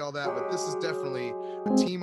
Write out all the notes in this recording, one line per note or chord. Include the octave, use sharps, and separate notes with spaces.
F#3 G#3 G4
G#3 C4 G#5